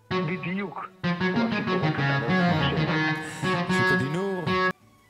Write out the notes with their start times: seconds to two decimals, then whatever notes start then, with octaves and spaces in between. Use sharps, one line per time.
0.11 F#3
1.04 F3
1.21 F#3
1.36 A#3
1.52 G#3
1.67 F#3
1.83 D#3
1.98 C#3
2.29 F#3
2.40 F3
2.51 D#3
2.61 C#3
2.77 D#3
2.88 F3
2.91 D#3
3.44 F#3
3.55 F3
3.70 F#3
4.47 F#3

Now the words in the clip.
בדיוק כמו הסיפור הקטן הזה של מייק. שוק הדינור,